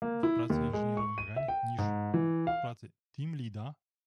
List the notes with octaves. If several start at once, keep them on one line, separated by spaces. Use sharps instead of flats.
A#3
E4
D#2
G#3
C#6
D#7
E5
G5
G#2
E3
F5